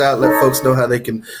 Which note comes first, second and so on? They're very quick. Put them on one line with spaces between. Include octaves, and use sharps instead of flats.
A4 D#4 C#5